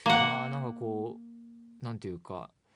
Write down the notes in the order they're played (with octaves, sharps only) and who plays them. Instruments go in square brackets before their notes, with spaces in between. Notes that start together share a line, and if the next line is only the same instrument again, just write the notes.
[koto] A#3 F#5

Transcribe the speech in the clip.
ああ、なんかこう、なんていうか、